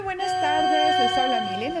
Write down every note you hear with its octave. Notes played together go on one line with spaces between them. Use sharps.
F#4 G6